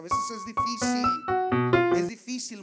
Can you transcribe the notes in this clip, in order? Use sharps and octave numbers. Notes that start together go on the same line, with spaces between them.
C#6
C#6
B3
E6
F#4
B2
F4
F3